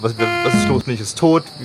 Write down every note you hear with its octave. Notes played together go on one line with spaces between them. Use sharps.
F4
F#1 G#3